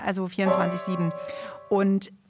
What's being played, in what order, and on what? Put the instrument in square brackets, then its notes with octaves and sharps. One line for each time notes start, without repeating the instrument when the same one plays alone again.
[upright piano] G4 C#5 D5 E5 C6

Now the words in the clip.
Also 24-7. Und